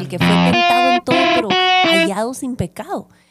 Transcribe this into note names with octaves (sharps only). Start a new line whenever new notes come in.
F2
F4
E4 F4
F#4
E4